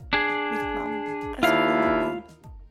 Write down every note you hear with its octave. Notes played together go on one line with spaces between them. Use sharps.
D4 G#4
D#2 D4 E4 F4 F5